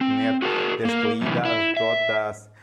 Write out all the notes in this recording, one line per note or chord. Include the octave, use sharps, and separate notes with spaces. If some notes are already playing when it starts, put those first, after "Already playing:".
C4
F#4 G#4 A#4 F5 A5
A#3 A#4
F#2 A2 C3 E3
E4
E5